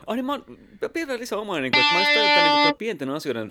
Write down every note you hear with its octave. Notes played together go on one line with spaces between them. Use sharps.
D4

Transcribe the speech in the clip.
Ai niin mä oon vielä lisää omaa, niin kuin, että mä oon just tajunnut tämän niin kuin, pienten asioiden